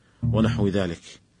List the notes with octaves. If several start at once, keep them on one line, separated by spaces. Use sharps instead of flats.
A1 D#2 A#2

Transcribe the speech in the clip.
ونحو ذلك.